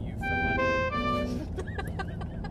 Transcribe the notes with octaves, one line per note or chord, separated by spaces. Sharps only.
E2 C3 E3 G5
C5
B2 F#3 A3 D5